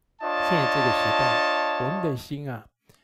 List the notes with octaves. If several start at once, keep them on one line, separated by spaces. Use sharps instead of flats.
D4 F4 C#5 D#5 A5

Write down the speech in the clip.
现在这个时代，我们的心啊。